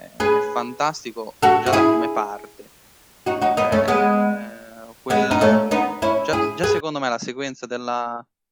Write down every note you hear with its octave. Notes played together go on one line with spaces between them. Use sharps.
G#4 B4
F#4 A4
F#4
E4 G#4
D#4 F#4
D#4 F#4
B3 D#4
A3 C#4
G#3 B3
G#3 B3
D#4
A3 C#4
B3 D#4
C#4 E4
E4 G#4
G#4 B4